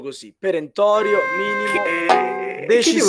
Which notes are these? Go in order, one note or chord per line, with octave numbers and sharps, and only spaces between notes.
C5
F#3 B3 G#4